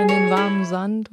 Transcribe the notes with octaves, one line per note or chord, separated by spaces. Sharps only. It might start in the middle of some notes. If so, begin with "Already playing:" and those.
Already playing: G#4
C#5
E4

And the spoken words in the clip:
in den warmen Sand